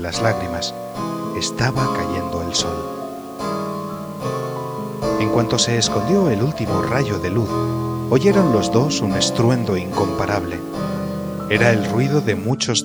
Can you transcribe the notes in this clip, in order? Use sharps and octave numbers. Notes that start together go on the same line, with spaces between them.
A#2 F#3 B3 D4
C3 E3 G#3
C3 F3 G#3 C#4 E4
F2 C#3 F#3
G2 D#3 G#3 C#4 E4
C3 D#3 F#3 A3
C2 A#2 F3 A3 D4
D2 D3 F3 A3
E2 C3 D#3 G#3
E2 B2 G#3
C2 A#2 F3 A3
F2 C3 E3 G3
C#3 E3 A3 C#4 E4
E2 C3 D#3 G3
G#2 E3 G3 A#3